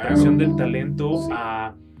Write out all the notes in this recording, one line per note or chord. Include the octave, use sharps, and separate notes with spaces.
E2 D3 G3 D4
E4
E4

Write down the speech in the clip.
atracción del talento, Sí. a,